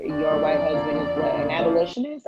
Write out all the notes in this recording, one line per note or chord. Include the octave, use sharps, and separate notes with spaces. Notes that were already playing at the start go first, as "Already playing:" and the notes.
D#2 D5
D3 F#3 A3
F2
D3 F3 A#3
F2
D3 F3 A#3
C#3
F3 A3 C#4 F4